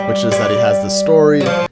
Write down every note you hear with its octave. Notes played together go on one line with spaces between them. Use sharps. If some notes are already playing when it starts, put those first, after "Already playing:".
Already playing: G3
G3
F#3
F3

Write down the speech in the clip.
Which is that he has this story,